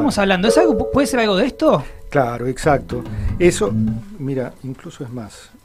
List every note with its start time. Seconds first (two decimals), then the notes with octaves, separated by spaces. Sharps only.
0.47 A4 A#4 C#5
2.63 E2
2.91 E4
3.05 G#2
3.28 G1
3.66 A2
3.87 A#2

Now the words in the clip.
estamos hablando, ¿es algo, ¿puede ser algo de esto? Claro, exacto. Eso, mira, incluso es más.